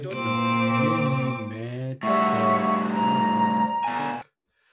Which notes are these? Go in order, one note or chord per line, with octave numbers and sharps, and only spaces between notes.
A#2 C4 D6
A2 G3 E5 F#5 C#6
A#5
B2 G#5